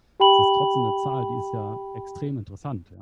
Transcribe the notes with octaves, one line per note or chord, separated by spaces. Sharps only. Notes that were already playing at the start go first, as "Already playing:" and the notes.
G4 G5 B5 F#7